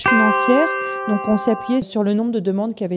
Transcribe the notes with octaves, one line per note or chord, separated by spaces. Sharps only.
G4 C5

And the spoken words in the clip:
financière, donc on s'est appuyé sur le nombre de demandes qui avaient